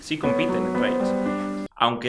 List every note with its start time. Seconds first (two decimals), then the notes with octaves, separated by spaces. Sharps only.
0.23 B3 C#5
0.49 F#3
0.75 B3 C5
1.00 G3
1.26 D4